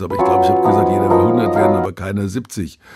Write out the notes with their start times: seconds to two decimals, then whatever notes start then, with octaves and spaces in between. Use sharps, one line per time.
0.11 B4
0.19 F#3 C#4 F4 C#5
0.64 F3 B3 D#4
1.10 F3 A#3 D#4
1.46 D#5
1.55 F#3 B3 D#4 F5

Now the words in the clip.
Aber ich glaube, ich habe gesagt, jeder will 100 werden, aber keiner 70.